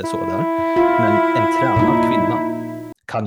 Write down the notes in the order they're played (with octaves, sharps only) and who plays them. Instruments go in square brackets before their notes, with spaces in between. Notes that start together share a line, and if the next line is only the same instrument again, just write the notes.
[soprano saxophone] E4
[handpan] F4
A#2 D#4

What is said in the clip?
är så där. Men en tränad kvinna kan